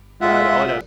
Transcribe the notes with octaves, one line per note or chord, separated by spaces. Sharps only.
G#3 F4 E5 F#5